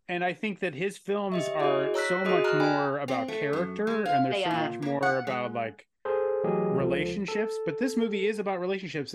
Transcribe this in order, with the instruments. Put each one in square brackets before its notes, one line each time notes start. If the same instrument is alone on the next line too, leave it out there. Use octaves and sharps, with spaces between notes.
[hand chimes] G4 D#5 E5
E4 F#4 G#4 D5 D#5
C#5 A#5 E6 F#6 B6
F#4 G#4 D#5 D#6
A#5 F6 F#6
G5 G#5 B5
[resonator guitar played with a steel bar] C4
A3
F#2
G#3
F5
A#2
A#3
F#5
G#3
[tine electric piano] G#4 A4 C5
E3 F#3 A3 G4 G#4 D#5
C#2 F3 A4
A4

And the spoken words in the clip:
And I think that his films are so much more about character and they're They so are. much more about like relationships. But this movie is about relationships.